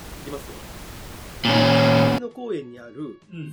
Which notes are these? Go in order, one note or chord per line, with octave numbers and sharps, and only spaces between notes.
A#2 C#4